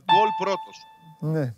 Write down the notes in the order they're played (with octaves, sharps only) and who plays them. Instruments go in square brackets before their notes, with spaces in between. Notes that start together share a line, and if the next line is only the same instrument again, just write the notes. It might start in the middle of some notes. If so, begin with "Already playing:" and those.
[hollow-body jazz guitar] A5